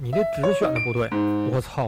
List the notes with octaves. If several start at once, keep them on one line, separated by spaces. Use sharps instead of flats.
E5
C#5
D#4
D7
G#2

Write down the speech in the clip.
你这纸选的不对。我操！